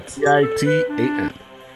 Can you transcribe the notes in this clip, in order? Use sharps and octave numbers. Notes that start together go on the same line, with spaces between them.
G4
A4
B4
D4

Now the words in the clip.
What? T I T A N.